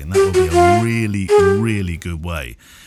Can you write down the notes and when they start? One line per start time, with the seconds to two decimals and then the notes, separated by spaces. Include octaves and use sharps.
0.14 G4
0.34 F#4
0.52 F4
1.29 G#4
1.40 G4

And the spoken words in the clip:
And that will be a really, really good way.